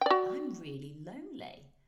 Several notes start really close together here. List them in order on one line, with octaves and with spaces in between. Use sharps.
G5 D5 F#4